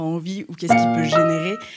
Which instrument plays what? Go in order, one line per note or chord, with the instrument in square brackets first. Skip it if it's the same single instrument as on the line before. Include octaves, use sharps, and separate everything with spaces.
[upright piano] A#2 F5 C#7
D#5 E6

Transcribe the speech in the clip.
a envie ou qu'est-ce qui peut générer.